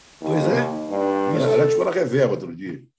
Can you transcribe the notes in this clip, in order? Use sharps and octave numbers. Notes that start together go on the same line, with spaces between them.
D#2
G2
A4